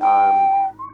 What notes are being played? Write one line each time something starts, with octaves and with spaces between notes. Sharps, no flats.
G5